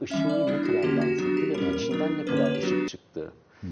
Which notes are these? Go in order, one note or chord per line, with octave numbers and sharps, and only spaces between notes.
E3 G3 C#4 E5
D5
G3 B3 D4 E4
F#4
D3 A#3 C#4 G4
F#4
F#3 B3 D4 F#4
G4
G3 C#4 A#4
A#4
F#3 B3 D4 A#4
D3 A#3 C#4 B4
C#5
B4
G4
F#3 B3 D4 F#4